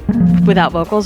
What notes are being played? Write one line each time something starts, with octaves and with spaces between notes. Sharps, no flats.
G#3
A#3
F3